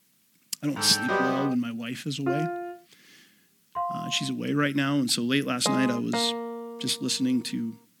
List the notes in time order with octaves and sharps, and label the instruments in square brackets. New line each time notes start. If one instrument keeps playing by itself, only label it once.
[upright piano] G#2 [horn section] D4 A4 [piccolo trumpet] G5
[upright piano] F#3 G3 [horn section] B3 B4 C5 [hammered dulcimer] G4 D#5
[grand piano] F4
[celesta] F5 C6
[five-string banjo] G#3
A#3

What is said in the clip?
I don't sleep well when my wife is away. Uh, she's away right now, and so late last night I was just listening to